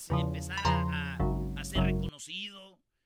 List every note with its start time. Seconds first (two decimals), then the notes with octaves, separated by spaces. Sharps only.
0.10 E2 C#3 F3
0.58 B5
0.65 E2 C#3 F3 A#5 C6
1.20 G#1 F#2 C#3 F#3
1.75 G#1 F#2 C#3 F#3